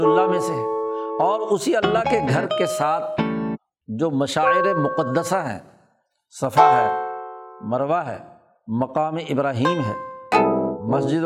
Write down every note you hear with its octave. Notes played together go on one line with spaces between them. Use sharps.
E4 A4 C#5 A5 C#6
D2 F3 F#4
D#2 C#5 G#5
C3 A3 C#4
D#5
D2 E3 G3 A3 C#4 A4
C5 C#6 G6
F#4 A4 C5
C5
C2 G#3 B3 E4 G#4 A4
C#3 E3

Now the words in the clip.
اللہ میں سے ہے۔ اور اسی اللہ کے گھر کے ساتھ جو مشاعر مقدسہ ہیں، صفا ہے مروا ہے، مقام ابراہیم ہے، مسجد